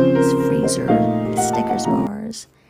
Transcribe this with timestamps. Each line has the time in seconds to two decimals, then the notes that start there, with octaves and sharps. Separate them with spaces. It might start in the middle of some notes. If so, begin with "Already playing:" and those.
Already playing: C#3 F3 C4 C5
0.15 A#4
0.40 A#4
0.63 C5
0.88 A#2 A3 D#4 F5
1.37 F#5
1.53 A5
1.69 F#5
1.85 C3 F3 A3 C#4 A#5